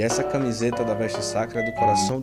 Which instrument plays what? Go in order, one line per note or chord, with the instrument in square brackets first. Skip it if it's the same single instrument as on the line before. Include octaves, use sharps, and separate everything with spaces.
[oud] D3 [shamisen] E3 F#3 D4
[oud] F3 C4 F4 [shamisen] B4 [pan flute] D5
[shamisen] G#3
[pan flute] E5
[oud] G2 F#3 [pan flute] G#5